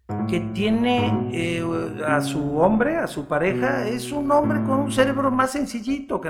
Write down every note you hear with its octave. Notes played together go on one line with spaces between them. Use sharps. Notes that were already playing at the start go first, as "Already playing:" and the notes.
G#2
A2
G#2
A2
B2
C#3
B2
A2